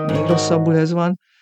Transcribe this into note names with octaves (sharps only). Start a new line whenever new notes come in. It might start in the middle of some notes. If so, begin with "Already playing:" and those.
Already playing: D#3 D#5
G#2
C#5
D#3 F#4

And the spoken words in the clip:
még rosszabbul ez van,